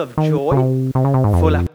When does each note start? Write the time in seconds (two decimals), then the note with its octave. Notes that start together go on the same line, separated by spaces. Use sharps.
0.18 D#3
0.51 C#3
0.57 C3
0.95 C3
1.05 C#3
1.14 C3
1.24 G#2
1.33 F2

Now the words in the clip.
of joy, full of